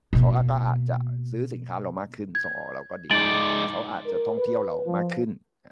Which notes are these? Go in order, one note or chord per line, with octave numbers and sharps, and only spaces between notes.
B2 A#3
G#6
G#3 D#4 D5 A6 D7 F#7
A#4
B4
F3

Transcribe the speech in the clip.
เขาก็อาจจะซื้อสินค้าเรามากขึ้น ส่งออกเราก็ดีขึ้นเขาอาจจะท่องเที่ยวเรามากขึ้น